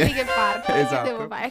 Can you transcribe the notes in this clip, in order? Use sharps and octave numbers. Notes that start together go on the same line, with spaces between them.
C5 F5
D5 G5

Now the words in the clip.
così che parto, Esatto. che devo fare?